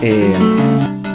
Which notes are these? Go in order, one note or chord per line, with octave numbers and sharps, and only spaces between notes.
F#3
A3
C#3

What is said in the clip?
eh,